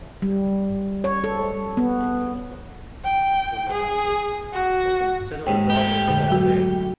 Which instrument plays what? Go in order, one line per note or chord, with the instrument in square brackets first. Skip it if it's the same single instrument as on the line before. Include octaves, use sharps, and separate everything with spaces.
[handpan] G3
C#5
A4
B3
[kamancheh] G5
G#4
F#4
[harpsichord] D#2 G#2 [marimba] G5
[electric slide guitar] A3 G4
[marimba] F2 A#2 D3
F#3 F#4